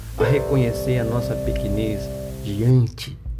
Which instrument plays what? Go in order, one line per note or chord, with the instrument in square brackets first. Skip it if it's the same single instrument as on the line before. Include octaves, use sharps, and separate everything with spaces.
[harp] C2 [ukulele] A4 B4 C5 [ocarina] D5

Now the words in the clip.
a reconhecer a nossa pequenez diante